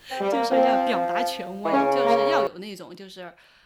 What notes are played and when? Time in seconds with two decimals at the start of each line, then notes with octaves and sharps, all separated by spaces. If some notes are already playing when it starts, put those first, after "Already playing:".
0.11 C4
0.21 G3
0.32 A#3
0.51 F3 C4
1.65 E3
1.73 C#3 C#4
2.04 A#3